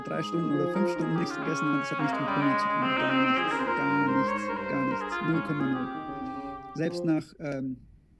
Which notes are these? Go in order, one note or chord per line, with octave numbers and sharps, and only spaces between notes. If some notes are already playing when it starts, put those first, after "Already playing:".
Already playing: G#4
G#2
D#3
D#3
F3
F3 A#4
A#4
D#3
G#4
C#3 G4
F4
C#3
C#4
C3 A#3
G#3
C#3
G3
C#3 G#3
C#3 G#3
C3 C4
A#2 D#4
C3 C4
C4
F3 G#4
D#3
C#3 A#4
C3 C5
A#2 A#4
G2
G2
G#2 C5
C#5
C5
G2 A#4
C5
A#4
G#4
F4
F4
G#2 C#4
G#2 F4
A#2 G#4
C3 G4
D#3
C#3
C3
C#3
F3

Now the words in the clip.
drei Stunden oder fünf Stunden nichts gegessen hast, das hat nichts mit Hunger zu tun. Gar nichts, gar nichts, gar nichts. 0,0. Selbst nach, ähm,